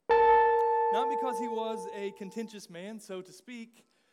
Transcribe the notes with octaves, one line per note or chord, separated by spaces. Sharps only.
A#4 A5